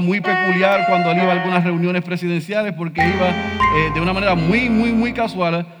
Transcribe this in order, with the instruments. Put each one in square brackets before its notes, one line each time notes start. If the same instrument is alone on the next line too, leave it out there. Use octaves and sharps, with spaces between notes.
[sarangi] F#4
F5
F#3
[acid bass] F2 [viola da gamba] G#3 A3 G4 [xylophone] G5 A#6 B6
[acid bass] A1 [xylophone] C6 A#6 C7
[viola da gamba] F2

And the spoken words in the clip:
muy peculiar cuando él iba a algunas reuniones presidenciales porque iba eh, de una manera muy, muy, muy casual,